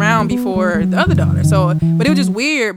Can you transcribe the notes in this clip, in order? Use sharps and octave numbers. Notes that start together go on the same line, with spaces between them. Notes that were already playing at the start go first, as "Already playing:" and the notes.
Already playing: E3
A#3
B3
G#3
G#3
F#3
F#2 C#3 E3
D#3
E3
F#3